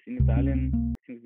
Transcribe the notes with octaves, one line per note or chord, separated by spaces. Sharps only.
C#2 C3
C#4
C4
A#3